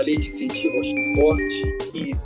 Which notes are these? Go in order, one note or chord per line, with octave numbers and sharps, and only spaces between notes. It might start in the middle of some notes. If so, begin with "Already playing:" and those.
Already playing: D4
G4 C7
D4
C5 D#7
D4
D4 D7
D4
G4 A#6
G4